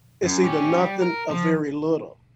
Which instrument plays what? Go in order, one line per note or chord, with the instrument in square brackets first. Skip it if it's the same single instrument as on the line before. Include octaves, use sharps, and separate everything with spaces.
[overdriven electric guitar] F#2
C#4 G4
G3
A#4
F3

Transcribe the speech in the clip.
it's either nothing or very little.